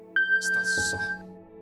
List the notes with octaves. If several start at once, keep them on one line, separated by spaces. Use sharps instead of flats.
G6